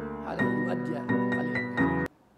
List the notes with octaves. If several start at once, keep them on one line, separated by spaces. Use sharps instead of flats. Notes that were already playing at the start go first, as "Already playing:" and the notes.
Already playing: D2 D3 A#3
B2 G3 B3 A#6
B2 G3 B3 A#6
A#6
B6
E2 C#3 F#3 B3 A#6